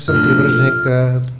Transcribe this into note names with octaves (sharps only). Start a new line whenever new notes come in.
A#2 F3 A3 D4 F4 F6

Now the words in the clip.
съм привърженик, по